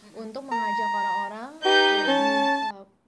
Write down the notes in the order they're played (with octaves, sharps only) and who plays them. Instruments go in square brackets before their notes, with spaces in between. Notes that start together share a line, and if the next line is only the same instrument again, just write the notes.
[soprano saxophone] A#5
[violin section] D#4 B4 G6 [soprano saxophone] G4
[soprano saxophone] C#4 [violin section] A5